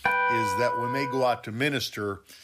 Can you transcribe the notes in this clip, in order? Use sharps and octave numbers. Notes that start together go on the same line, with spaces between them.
B4 G5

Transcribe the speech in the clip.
is that when they go out to minister